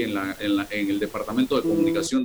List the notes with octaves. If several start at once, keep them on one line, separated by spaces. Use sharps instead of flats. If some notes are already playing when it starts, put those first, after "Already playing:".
E3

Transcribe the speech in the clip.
en, en el Departamento de Comunicación